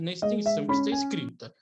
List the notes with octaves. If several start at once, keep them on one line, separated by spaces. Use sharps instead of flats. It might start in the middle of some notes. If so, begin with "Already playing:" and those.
G#3 D#5
E5
C#4 B5
G#5